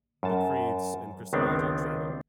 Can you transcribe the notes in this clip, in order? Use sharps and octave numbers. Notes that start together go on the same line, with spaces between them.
F#2 A5
C#2 D#3 B3 C4 D4